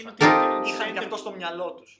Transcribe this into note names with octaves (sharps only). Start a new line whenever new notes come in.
C4 D#4 F4 G4 A4 A#4